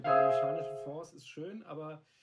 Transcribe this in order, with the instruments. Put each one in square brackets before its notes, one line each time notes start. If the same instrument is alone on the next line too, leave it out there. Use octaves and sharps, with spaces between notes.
[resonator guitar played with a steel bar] G#4 C5 E5 F5